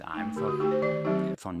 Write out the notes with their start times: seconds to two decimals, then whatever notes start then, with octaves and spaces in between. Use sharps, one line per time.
0.14 A3 D#4
0.36 D3 G4
0.48 F#4
0.60 D#4 G4
0.64 A3
0.71 C5
0.82 D#3 D5
1.05 F#3 C4 D#4 G4